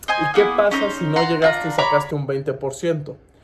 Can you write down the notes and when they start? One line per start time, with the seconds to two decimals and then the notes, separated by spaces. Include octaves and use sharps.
0.08 C5 D#5 G#5
0.34 A#3 B3 E4
0.71 C#4 D#4 A4 C5
1.16 F#5 A#5 C6
1.42 D4 F4 A#5
1.78 C#5 A#5 B5 D6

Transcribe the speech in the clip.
¿Y qué pasa si no llegaste y sacaste un 20%?